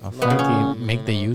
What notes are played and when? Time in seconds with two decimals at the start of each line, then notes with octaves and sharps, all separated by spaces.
0.22 B3
0.30 C#3
0.39 C#4